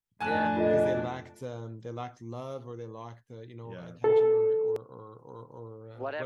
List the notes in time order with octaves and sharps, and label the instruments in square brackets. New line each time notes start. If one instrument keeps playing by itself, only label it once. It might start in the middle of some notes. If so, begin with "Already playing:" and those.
[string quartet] F2 A2 D4 [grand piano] G#5 A5 F#6
[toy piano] F4 A4 D#5
[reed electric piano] A4